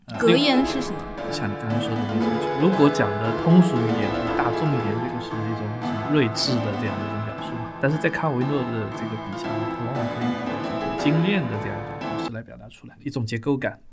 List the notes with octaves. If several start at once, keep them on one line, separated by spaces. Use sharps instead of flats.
F2 C4
E3
C4 E4
D4 F4
E4 G#4
G#2 E3
E2 D3 D4 F4
A2 E3 B3 D4
B3
F4 A4
E2 D3 G#4 B4
F4 A4
G#4 B4
A4 C5
E2 C3 E3 G#4 B4
G#2 E3 F4 A4
E4 G#4
A2 E3 F4 A4
B3 D4
C4 E4
D4 F4
G#2 E3 F4 A4
E4 G#4
F4 A4
F2 E3
G#2 E3
F2 C3 E3 B3
A2 E3 C4
B3 D4
C4
B3
E2 C3 E3 C4
F2 E3
A2
E3
F2 C3 E3 C4
A2 E3
F4
F2 E3 C4 E4
E2 B2 B3 D4
B3
D4
A2 E3 C4
C4 E4
E4 G#4
E2 B2 D4 F4
F2 D3
F2 E3 C4 E4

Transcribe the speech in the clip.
呃格言是什么？像你刚才说的那种，如果讲的通俗一点或者大众一点，那就是一种什么睿智的这样的一种表述嘛。但是在卡尔维诺的这个笔下呢，他往往会以一种很精炼的这样一种方式来表达出来，一种结构感。